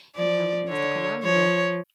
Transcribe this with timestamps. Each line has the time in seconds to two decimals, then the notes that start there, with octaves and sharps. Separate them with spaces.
0.16 F3 D5
0.69 D3 C#5
1.23 F3 C#5